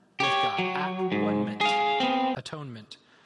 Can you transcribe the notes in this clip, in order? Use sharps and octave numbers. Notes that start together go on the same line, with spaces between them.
G4 C#5
F#3
G#2
G#4 F5
B3 C4